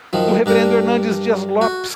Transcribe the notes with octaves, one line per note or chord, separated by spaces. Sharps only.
F#2 D#3 F3
G2 D4 A#4
F#4